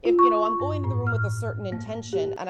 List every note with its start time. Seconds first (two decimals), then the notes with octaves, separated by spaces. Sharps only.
0.05 F4
0.19 C#6
0.60 G2
0.84 A2
1.07 F6
1.72 A#3
2.13 G4